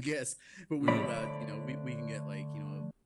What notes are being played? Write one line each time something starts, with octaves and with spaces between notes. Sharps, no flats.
D3 F3 A3 C#5 D5 B5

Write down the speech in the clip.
guess. But we were allowed, you know, we, we can get like you know.